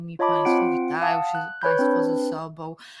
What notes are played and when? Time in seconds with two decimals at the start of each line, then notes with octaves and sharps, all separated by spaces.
0.19 F4 C#5 D#5 A5 B5 D6
0.45 C4 F4 F#5 D7
1.01 F5 F#5 A5 D#6
1.35 F#6
1.62 B4 C#5 B5 G6
1.79 C4 D4 B4